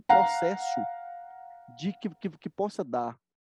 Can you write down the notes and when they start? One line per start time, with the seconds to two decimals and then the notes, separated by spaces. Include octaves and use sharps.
0.09 F5 F#5 A#5